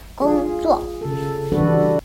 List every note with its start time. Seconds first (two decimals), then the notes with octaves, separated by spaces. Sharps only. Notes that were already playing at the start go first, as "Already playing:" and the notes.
0.22 F4 G#4
1.01 C#3 A4
1.52 E3 G3 D4 F#4 A4 B4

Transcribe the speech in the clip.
工作。